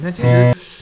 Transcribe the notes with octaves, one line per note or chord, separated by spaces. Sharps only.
B2